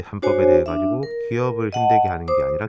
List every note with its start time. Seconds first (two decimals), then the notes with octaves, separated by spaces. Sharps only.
0.22 D4 F#4 C5 C#5 G#5
0.66 D4 E5
1.03 A#4
1.73 D#5 F#5 A5
2.28 C5 D6 D#6